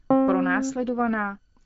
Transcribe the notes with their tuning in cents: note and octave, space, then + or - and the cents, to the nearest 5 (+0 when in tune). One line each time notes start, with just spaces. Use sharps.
C4 +30